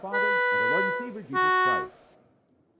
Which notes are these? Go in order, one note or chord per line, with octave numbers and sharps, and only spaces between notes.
B4
F#4